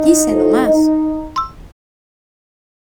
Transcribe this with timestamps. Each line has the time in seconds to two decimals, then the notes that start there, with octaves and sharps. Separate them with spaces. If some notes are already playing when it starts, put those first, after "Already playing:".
Already playing: D#4
0.26 A2 F3
0.66 D#4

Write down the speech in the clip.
quise no más.